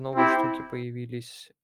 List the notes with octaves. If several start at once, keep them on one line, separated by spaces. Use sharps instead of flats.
C4 E4 G4